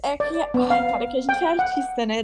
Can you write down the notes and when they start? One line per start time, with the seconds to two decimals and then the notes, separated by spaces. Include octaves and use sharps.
0.20 D5
0.54 B3
0.70 F5
1.29 G5
1.59 F#5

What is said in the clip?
É que, ai, cara, que a gente é artista, né?